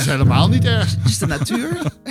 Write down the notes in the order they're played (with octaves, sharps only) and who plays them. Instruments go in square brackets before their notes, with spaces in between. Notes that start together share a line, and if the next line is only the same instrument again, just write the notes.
[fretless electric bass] G2 A#2 E3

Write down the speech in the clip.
is helemaal niet erg. Het is de natuur.